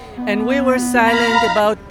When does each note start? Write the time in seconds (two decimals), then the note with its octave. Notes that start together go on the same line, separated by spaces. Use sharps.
0.18 B3
1.03 F5 A#5 B5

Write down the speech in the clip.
and we were silent about